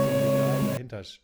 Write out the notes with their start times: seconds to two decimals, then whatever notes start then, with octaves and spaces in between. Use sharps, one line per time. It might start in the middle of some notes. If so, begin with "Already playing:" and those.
Already playing: C#3 G#3 C4 C#5
0.62 G#3